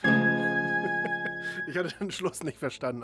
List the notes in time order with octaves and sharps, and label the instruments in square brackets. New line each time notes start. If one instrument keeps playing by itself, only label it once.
[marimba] C#3 A3 C#4 [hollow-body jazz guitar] F3 G#3 [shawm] G#5 [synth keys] G#6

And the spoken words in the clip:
ich hatte den Schluss nicht verstanden.